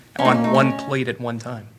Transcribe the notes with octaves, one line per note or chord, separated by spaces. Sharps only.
C#4
A3 D#4
A#3 C#4
D#4
A3
C#4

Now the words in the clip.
on one plate at one time.